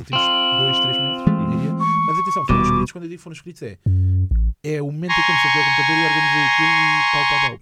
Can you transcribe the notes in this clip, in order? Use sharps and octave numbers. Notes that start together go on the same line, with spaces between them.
C4 F4 F#7
E3 G#3 A3
C#6
D#1 B2 G3 D6
F#2
A1
G#5 A#5 C6 C#6